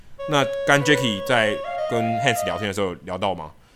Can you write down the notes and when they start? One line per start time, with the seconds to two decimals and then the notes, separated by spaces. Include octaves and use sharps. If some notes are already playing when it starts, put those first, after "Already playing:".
0.19 C#5
0.81 B4
0.92 C#5
1.64 F5
1.78 D#5
1.91 F5
2.36 D#5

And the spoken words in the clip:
那刚 Jacky 在跟 Hans 聊天的时候聊到嘛，